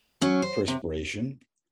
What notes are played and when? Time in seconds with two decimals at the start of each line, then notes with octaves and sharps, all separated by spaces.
0.21 F#3 C#4
0.42 C5
0.68 C3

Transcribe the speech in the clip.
perspiration,